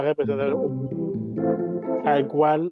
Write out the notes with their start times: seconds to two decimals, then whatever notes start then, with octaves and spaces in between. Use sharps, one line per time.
0.24 A2
0.47 G3 C4
0.68 C3
0.91 E3 G3
1.14 A2
1.36 E3 A3 C4 F4
1.59 F3
1.82 C4 E4 A4
2.04 A3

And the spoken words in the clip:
representación de Ogún, al cual